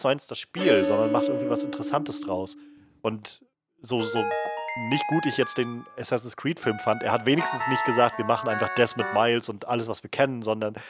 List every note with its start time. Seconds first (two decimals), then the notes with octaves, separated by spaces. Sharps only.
0.56 B3 D4 D#4 A4 C#5
3.99 A#4
4.16 G#5
4.31 D#5
4.57 A#5
4.68 C7
4.92 G#5
5.12 G#6
5.42 D6
6.64 F#5
7.38 A3 F#4 A#5 D#6
7.60 A4 E5 A5 A#5
8.12 A3
8.49 F#4 C#5 F#5
8.99 G3 F#4 D5 F#5